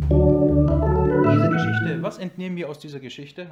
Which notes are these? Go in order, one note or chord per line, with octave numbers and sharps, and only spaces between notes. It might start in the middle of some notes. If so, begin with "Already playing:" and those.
Already playing: D2
F#3 D4
D3
D2
D2 E4
F#3 A4
A4
D3 B4
A2 E5
E3
F#5
A2
E3